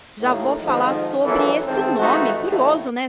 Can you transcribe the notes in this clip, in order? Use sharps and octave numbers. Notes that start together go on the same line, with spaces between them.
D#2 A2
F2 G#2 D#3 F3
G#1 F#2 A#2 E3 A#3 A4
E2 G#2 D#3 C4 A4
E3 F3 G#3 A3 D#4 F#4
D#2 A2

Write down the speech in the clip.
já vou falar sobre esse nome, curioso, né?